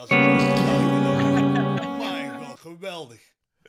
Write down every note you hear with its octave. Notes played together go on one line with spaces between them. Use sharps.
C#3 G3 A#3 B3 C#4 C#5